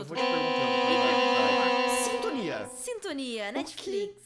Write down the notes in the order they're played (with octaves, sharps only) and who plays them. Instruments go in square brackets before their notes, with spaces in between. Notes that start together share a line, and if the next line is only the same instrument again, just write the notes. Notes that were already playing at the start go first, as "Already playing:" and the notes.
[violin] B3 C4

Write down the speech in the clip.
Eu vou te perguntando pra Me vai, per- vamos vai. lá. Sintonia! Sintonia, O Netflix.